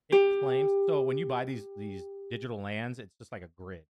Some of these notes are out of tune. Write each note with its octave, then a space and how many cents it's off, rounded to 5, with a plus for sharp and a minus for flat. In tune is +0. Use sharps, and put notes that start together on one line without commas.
G4 +15